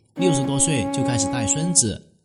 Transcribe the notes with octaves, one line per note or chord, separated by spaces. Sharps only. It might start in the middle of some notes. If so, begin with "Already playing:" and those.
C#4
C#4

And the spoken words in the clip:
六十多岁就开始带孙子。